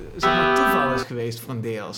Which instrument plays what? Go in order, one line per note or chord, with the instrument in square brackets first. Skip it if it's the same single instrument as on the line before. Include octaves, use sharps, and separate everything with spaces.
[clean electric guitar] B3 E5 [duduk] G4